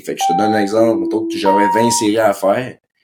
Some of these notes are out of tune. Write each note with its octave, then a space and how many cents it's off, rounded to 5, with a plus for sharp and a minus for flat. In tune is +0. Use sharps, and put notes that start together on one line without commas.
G5 -5
E4 +20
A#5 +10